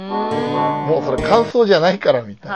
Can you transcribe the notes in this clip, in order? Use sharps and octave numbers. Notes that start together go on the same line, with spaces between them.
G#3 B3 D4 F#4
B2 D3
G#3 B3 D4 F#4
D#2
D#3 G3 A#3
D#2 D#3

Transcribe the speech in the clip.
もうそれ感想じゃないからみたいな。